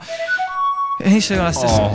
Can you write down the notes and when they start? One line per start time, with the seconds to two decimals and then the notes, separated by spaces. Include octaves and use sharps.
0.08 E5
0.18 E5
0.28 F#6
0.38 F#5
0.48 C#6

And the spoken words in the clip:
sono la stessa. Oh.